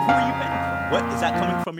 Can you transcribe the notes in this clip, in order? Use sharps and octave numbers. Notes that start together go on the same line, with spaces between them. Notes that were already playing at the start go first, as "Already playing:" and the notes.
Already playing: C#3 F3 G#5 A#5
F2 F5
F2
A#2
F3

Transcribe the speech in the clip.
who are you penning from? What is that coming from